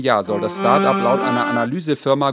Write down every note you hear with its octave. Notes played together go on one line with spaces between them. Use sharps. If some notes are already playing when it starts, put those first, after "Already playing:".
F3
G3
D4